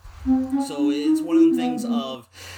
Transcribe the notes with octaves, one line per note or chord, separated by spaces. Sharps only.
C4
C#4
D4
D#4
E4
C4
B3
A3
A#3